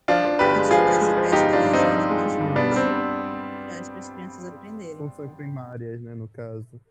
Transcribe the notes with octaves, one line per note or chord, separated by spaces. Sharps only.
F3 D4 F4
F3
G1 G4 B4
G#3
F3 F4 G#4
F3
G#3
F3
G1 D#4 G4
G1
D4 F4
G2
C4 D#4
F3
F3
G#3
G#3
G2
G3 B3 D4
G3 C4